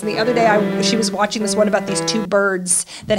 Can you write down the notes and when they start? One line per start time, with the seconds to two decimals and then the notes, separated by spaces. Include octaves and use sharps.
0.02 E3
0.13 D3
0.25 E3
0.37 F3
0.49 G3
0.72 G3
1.41 G3
1.88 E3